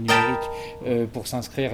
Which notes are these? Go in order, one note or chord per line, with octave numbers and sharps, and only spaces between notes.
A#4 D#5 G5 A5 B5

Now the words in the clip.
numérique euh, pour s'inscrire,